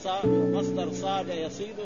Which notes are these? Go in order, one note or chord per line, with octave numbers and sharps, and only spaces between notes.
B2 F#3 C#4 D4 A4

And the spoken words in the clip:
مصدر صاد يصيد